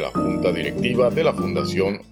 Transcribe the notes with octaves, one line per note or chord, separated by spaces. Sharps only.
F2 D#3 A#3 D4 D#6
D#2 D3 G3
G1 G2 F3 D6
D#6